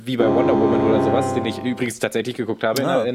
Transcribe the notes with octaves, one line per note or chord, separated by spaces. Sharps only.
C#2 G2 C3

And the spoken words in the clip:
wie bei Wonder Woman oder sowas, den ich übrigens tatsächlich geguckt habe in, der, in